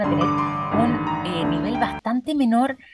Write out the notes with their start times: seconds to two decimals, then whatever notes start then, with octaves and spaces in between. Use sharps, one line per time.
0.03 A1 G2 D3 C6
0.21 D6
0.38 C6
0.72 A1 G2 D#3
1.07 A#5
1.40 D2 D3
1.75 G5